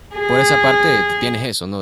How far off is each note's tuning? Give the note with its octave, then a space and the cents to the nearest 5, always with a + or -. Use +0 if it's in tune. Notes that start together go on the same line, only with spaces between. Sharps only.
G#4 -20